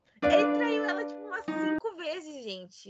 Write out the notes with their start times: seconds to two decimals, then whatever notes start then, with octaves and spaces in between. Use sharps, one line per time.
0.22 D4 B4 D5 F5
1.48 D#4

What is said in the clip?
Ele traiu ela, tipo, umas cinco vezes, gente.